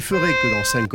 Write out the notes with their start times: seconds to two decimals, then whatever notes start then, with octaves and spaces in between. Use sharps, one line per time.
0.14 C5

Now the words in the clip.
ferait que dans cinq